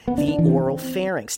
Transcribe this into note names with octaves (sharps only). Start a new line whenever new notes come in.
B3
D4
D4
E3
C4